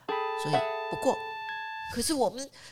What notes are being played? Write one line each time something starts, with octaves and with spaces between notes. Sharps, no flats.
G#4 A4 G5 A5 B5
G#4 E5 F#5
G#6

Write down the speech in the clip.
所以，不过，可是我们